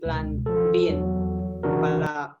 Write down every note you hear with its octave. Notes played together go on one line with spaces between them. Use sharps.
C#2 B2
F3 A4
E2 F#3
C#3 E3 D4 F#4 A#4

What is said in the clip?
plan bien para